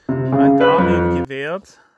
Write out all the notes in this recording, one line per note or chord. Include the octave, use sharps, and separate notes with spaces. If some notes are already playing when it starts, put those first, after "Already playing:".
C3
C#3
B4
F2